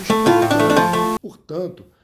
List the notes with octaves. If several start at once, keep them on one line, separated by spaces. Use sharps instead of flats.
A3
A2 F4
A2
D4
A3
D4
F3 F4
A3